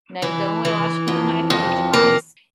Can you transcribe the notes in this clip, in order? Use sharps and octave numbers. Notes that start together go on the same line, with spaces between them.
E3
E3
F2
F2
A#3